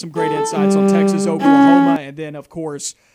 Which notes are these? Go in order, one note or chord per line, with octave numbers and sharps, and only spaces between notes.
A4
G3
C#4